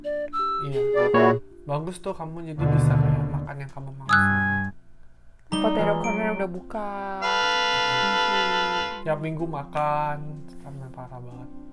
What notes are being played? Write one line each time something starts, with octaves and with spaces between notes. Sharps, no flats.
D5
E6
G#4
B2 G3 D5
A#2 E4 F#4 C#5
D#2 B2 D3
G2 G#5 D#6 E6 F#6
G3 D#4 A#5 G7
E3 G#3 F4
F#3 D7
A4 B4 F5